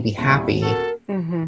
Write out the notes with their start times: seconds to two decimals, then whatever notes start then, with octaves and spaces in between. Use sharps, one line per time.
0.18 D#1 G3 B3 E4 A5
0.62 F#4 A4 A#4